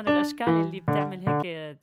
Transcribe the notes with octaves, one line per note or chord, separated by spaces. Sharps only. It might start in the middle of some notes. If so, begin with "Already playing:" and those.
D4
E3
D3
D3